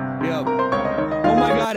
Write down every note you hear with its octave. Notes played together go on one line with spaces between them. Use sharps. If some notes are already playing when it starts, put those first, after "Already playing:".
Already playing: G1 C3
C3
C3 A#4 A#5
C5 C6
C#2 C#5 C#6
D#5
D#3 C#5
D#5
D#2 F4 F5
G#4 G#5
C#5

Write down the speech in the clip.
Yep. Oh my God!